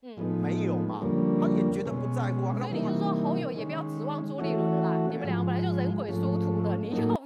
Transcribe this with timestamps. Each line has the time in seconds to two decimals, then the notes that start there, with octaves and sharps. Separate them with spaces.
0.17 A2 F3 G#3 B3 D#4
1.01 F2 D3 G3 A#3 C#4
1.85 B2 G#3 C#4
2.70 C3 E3 G3 A#3 D#4
3.54 D#3 G#3 C#4
4.38 E3 A3 C#4 F#4
5.23 G#2 F3 G#3
6.07 G#2 F3 A3 C#4
6.92 A2 F#3 A#3 D#4